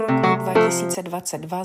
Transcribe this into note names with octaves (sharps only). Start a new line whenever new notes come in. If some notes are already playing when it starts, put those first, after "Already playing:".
Already playing: A3
C3
F#3 F#4
F3 A3 A4